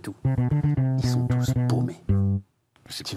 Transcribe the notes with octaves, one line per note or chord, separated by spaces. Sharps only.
C3
B2
D3
D3
C3
B2
B2
C3
B2
G2